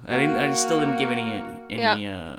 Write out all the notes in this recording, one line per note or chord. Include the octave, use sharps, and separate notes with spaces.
A#3 F#4